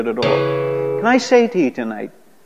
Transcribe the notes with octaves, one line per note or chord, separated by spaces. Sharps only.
C#3 E3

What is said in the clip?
it at all. Can I say to you tonight,